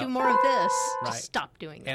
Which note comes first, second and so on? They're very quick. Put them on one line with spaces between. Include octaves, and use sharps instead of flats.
A5 B4 C6 C5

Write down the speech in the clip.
do more of this. Right. Just stop doing that.